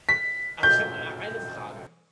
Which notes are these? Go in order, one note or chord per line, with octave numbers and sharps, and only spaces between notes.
B6
G6